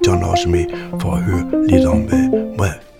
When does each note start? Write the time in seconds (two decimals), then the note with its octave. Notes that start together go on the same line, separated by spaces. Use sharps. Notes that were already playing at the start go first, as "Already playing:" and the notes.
Already playing: F4
0.13 F4
0.33 F4
0.53 F4
0.73 F3
0.93 F3
1.12 F3
1.33 C4
1.53 D#4
1.72 C4
1.92 A2
2.12 C4
2.33 A3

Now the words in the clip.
John også med for at høre lidt om, hvad, hvad